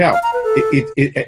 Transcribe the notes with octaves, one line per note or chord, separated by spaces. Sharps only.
F5
A#5
B4
A4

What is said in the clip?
out. It, it, it,